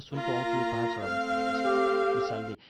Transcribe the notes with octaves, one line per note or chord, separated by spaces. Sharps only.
A#3 F4 A#5
A3 C4 F5
G4